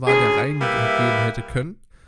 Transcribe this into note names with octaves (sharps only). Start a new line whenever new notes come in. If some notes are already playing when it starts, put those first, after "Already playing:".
D2 C#4 G#4
G3 A#3 E4 B4 E5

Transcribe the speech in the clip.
war, der reingehen hätte können.